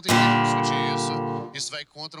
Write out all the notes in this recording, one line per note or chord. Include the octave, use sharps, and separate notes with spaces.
A#2 D3 G3